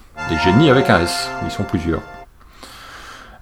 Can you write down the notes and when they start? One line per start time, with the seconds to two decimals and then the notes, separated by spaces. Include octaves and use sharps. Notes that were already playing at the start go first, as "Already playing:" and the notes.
0.11 D#2
0.17 F5 A5
0.32 D#2 A#5
0.45 F5 A5
0.52 F#3
0.73 C3
0.94 C3
1.15 C3
1.36 A#3
1.57 C3
1.77 D#3
1.98 C3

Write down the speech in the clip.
Des génies avec un S. Ils sont plusieurs.